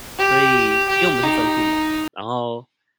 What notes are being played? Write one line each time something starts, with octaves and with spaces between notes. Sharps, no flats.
G4
G4
D#4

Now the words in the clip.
所以因为我们是分数盟，然后